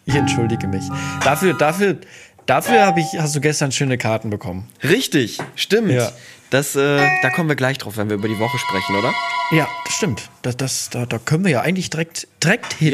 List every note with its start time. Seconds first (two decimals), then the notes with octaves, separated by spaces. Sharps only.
0.09 F#2 A#2 C#3 C#4 D#4 G4 A5 G6
0.90 D3 B5 D#6 F6
2.66 C#5 D#5 G5
6.98 F#4 A#6 C#7 D#7
8.21 F5 B5 C#6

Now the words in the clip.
Ich entschuldige mich. Dafür, dafür, dafür habe ich, hast du gestern schöne Karten bekommen. Richtig, stimmt. Ja. Das, äh, da kommen wir gleich drauf, wenn wir über die Woche sprechen, oder? Ja, das stimmt. Das, das, da, da können wir ja eigentlich direkt, direkt hin.